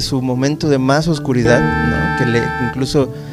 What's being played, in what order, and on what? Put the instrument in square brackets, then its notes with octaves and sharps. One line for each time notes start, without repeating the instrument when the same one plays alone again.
[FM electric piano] D#3 A#3 [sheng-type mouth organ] A4 G5 A5